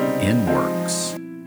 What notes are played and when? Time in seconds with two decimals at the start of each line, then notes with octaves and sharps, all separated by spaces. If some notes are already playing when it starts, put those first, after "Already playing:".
Already playing: C#3 G3 C4 D#4
0.47 F3 G#3 C4 D#4